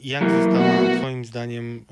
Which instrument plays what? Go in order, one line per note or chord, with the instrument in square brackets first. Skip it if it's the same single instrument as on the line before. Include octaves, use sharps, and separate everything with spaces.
[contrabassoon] E3 [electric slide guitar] F#3 A3 A#3
[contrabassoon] B2 [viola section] F#4